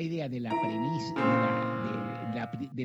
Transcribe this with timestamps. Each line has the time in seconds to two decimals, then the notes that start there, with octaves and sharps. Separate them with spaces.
0.50 E3 E5 A#5 D7
1.16 A#2 C#3 C4